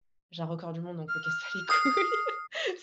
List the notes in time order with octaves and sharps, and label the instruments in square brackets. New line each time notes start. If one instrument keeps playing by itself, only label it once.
[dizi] F6
[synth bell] D#6 C7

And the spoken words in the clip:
j'ai un record du monde, donc me casse pas les couilles.